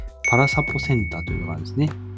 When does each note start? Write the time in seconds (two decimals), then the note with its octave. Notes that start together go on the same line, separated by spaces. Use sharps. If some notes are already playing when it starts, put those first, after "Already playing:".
0.24 C#7